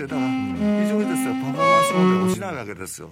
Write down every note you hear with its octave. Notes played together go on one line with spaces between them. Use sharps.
C4
G#3
C4
C#5
F#3